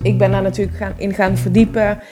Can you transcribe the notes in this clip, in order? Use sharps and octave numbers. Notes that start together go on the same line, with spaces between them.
B2
B3
E2
A#3
B2
C#4
A#3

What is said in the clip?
ik ben daar natuurlijk gaan, in gaan verdiepen,